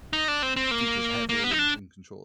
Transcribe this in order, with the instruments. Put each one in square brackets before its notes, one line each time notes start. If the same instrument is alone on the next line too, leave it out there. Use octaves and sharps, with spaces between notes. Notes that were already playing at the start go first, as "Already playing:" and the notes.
[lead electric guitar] D#4
D4
C4
C4
A#3
A#3
B3
D#4
D4